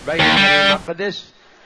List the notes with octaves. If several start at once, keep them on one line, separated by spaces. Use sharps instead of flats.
D#2
G3